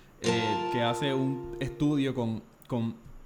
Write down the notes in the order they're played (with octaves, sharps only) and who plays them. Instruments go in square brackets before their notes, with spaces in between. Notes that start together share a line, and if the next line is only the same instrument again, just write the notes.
[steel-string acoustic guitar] F4 A#4 A5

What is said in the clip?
eh, que hace un estudio con, con